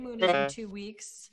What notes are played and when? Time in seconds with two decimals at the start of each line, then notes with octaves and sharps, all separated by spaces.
0.22 F#3
0.27 F3
0.33 C#3